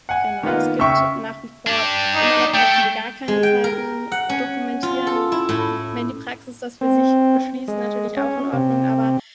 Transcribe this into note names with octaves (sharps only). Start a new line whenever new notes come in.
F#5 G#5
D#3 A#3 B3 F4
C#3 E5 G5 C#6 E6
D4 G4
D#4
A3 G5
G#3
G5
A#4
F#5
C#4
F4
A4
E4
A2
C4
G#3
C#4
C3